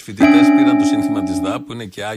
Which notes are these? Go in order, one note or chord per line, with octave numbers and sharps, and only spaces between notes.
C#4 D4 E5 D7